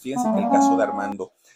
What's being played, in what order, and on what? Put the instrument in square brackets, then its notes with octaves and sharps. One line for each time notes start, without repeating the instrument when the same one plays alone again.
[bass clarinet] B3
A3
G3
A#3
C#4